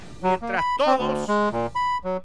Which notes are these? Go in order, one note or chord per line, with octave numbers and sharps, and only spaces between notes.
F#3
A#3
B5
C4
D2
G#3
A#2
B5
F#3